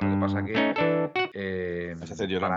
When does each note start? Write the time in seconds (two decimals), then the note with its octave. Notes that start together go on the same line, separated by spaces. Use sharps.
0.01 G2
0.55 A3 C#4 D#4
0.76 E3 D4 A4
1.16 F#4 F#5